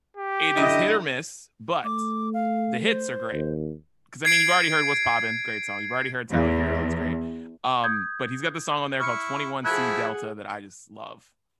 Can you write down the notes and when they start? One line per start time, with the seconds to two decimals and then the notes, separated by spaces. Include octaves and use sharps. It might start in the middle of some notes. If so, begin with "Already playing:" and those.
0.17 G4
0.57 F#2 D3 E4 D#5
1.84 A3 D6
2.34 F5
2.85 C5
3.32 D#2
4.25 G#6 C7 D7
6.31 E2
7.84 D#6 G6 G#6
9.00 E4 C#6 F6 C#7
9.65 F3 A3 E4 G#4 F#5 F#6 G#6